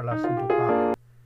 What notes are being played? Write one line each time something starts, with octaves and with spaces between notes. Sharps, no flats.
D#4
F4
G4
F4 G#4
A#3 D4